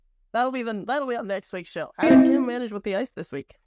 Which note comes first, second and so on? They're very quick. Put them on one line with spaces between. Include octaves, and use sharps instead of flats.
D#4 E4 C4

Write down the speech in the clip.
That'll be the that'll be on next week's show. How did Kim manage with the ice this week?